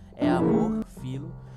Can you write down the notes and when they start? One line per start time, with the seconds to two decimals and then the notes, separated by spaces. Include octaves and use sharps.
0.21 F2 D4
0.31 F4
0.39 C#3 E3 A#3 E4
0.48 A3